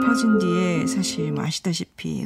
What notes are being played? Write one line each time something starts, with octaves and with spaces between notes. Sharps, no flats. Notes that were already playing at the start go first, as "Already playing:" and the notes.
Already playing: C4 D#6 F6
A3
C4
A3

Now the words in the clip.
퍼진 뒤에 사실 뭐 아시다시피